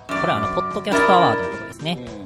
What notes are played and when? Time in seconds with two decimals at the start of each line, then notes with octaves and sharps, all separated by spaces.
0.09 F#2 D5
0.92 E4 A#4 D5 D#5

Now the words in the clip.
これはあの、ポッドキャストアワードのことですね。